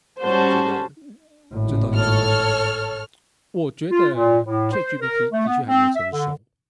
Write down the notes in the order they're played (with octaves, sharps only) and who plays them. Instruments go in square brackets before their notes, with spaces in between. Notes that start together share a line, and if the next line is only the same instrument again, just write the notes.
[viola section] G3 C#4 F#4 C5 A5
[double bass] G#1 A2
[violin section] A4 C#5 F6
[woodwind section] F4
A#2
A2
C5
A#4
A3
B3
C4
E5
D3